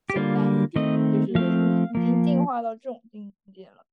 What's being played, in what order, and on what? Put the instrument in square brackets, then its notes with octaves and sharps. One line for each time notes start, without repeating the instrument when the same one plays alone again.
[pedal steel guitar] G4
D3 G3 A#3 F4
D#3 A3 C4 D#5
F3 A3 C4 F5
F3 A#3